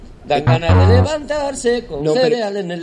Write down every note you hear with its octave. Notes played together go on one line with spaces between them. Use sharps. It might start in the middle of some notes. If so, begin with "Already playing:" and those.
B2
F#2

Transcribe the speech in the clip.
Dan ganas de levantarse con No, pero- cereal en el.